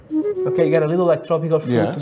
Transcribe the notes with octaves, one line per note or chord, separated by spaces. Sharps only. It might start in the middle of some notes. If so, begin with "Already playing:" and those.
D#4
G#4
F#4